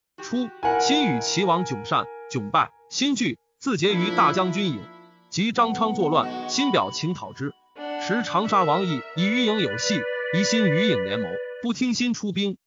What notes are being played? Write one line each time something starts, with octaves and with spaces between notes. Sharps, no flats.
F#4 G4
E4 A#4 F#5 G#5
F3 A#3 D4 E4
B1 F#5
G#3 F#4
B5
D4 F#5
A#4 E5
B4 D5